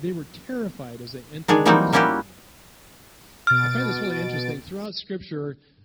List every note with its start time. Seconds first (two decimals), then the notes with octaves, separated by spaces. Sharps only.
1.48 D#3 G#3 D4 G#4
1.65 E3 F#3 G3 A#3 C4 D#4
1.93 G3 A#3 C#4 E4 F#4 G4
3.47 B2 F6 A6 D7